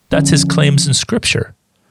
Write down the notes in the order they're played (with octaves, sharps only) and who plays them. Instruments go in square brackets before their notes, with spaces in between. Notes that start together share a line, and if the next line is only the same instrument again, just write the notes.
[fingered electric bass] D3 F3 C#4 D4